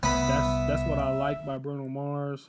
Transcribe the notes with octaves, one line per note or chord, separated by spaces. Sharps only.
C2 B3 E5 B5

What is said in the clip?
That's that's what I like by Bruno Mars.